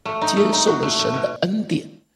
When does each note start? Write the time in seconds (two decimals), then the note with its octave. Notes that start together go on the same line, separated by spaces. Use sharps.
0.05 A3
0.21 D#4
0.37 A3
0.52 D#4
0.67 F#4
0.83 A3
0.99 A3
1.14 B2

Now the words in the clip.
接受了神的恩典，